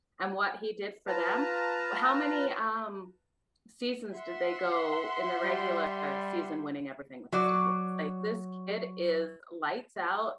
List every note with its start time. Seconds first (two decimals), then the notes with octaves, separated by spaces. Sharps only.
1.07 F4 B4 A5 A#5
4.14 E5 F#5 C6
5.44 G3
7.32 F#3 F#4 D5